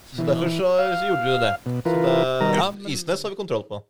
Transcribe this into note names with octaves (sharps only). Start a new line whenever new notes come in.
E3
F5
B2
E3 F4 A#4 B4
D#3 G3 A#4 A#5